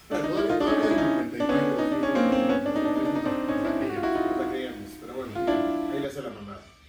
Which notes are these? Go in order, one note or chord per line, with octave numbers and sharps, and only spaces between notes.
D4
D#4
E4
D#4 F4
D4
C#4 D#4
D#4
E4
C#4 D#4
D4
B3 C#4
D#4
D4
C#4
A#3 C4
A#3 C4
B3 C#4
D4
D#4
D4
D#4
D4
D#4
C4 D4
C#4 D#4
D4 E4
G4
F#4
F4
E4 F#4
D#4 F4
F4
D4 E4